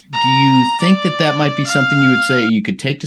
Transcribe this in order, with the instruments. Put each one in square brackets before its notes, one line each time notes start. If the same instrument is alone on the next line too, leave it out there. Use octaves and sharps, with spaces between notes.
[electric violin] A#5
D5
F5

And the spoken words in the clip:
Do you think that that might be something you would say you could take to